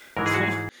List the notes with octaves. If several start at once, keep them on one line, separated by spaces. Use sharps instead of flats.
G#2 E3 G#3 A#4
G#4
F#4
G#4